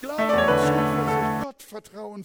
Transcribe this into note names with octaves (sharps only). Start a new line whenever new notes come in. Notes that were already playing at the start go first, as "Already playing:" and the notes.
A3 E5
D5
E2 C#5
D3 B4
D3
A3
D3
D3 A4
A3